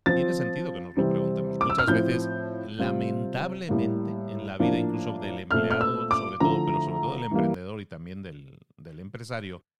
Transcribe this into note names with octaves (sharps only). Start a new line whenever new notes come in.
F3 C4 F4 A6
C3 E3 G3 C4
D6
E6
F6
A2 F3 C4 G6
C3 G3 C4 F4
A2 G3 A#3
A2 F3 A#3 D4
A#2 A3 C4 F6
F6
E6
D6
D3 F3 A3 E4 A#5
E3 G3 A#3